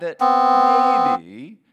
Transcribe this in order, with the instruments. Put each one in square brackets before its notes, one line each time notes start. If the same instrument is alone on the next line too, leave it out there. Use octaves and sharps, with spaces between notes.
[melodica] B3 C4